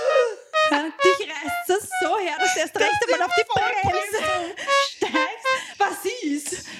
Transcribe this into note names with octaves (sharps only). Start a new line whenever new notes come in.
D#5
D#5
C#5
F5
F#5
F#5
G#5
F5
F#5
D#5
D#5
C#5
C5
C5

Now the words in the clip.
ja, dich reißt das so her, dass du erst recht einmal auf die Bremse steigst. Was ist?